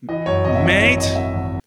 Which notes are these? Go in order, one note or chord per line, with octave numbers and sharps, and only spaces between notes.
E3 D#5
F#2 C#5
G#1 D#5
E5
G#1 D#5
E3 C#5
F#2 D#5
G#1 E5
G#1